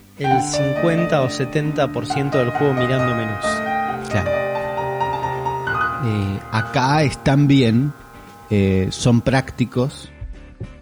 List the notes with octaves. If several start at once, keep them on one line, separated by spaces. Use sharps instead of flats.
G5
D3 F#5
D5
A3 D#5
D#5
D3
D3
A#2 F#5
D#5
A#2 F#5
D#5
A#2 D#5
A3 D#5
G5
C3 F#5
D#5
D5
C3 D#5
A5
C3 A#5
A#5
A5
C3 A#5
A#5
A#2 F#6
D#6
F#6
A#2
A#2 F#6
A#2